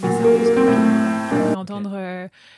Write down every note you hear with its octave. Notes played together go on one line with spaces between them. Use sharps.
A#2 F#3
A#3
A#3
A#3
C4
A2
A#2 D4
D#4